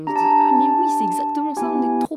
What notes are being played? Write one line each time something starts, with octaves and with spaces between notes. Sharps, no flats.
D4 G4 A#5
A5
G#5
A5
B3 E4 G4 G#5